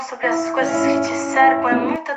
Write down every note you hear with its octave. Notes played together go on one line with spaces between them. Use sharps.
E4
C#4
E4
C#4
E4
B3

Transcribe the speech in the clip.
sobre as coisas que te cercam é muitas